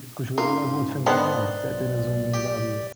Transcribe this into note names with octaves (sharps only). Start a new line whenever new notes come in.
G#2 A#3 C#4 D#4 F4
D#3 B3 D4 C5 D5 F#5
B1 G#2
G4